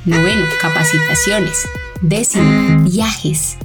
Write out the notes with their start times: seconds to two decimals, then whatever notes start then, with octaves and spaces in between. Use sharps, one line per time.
0.11 B4
2.34 G#3 C4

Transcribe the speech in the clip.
Noveno, capacitaciones. Décimo, viajes.